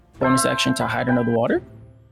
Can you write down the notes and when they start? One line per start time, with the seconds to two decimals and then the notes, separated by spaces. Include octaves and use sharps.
0.21 C5 E5 A5
0.38 E5
0.81 B5
1.08 G5 B5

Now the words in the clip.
bonus action to hide under the water?